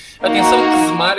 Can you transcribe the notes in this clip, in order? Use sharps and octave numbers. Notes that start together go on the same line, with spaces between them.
A#3 D#4 F#4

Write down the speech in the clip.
Atenção que Zemar,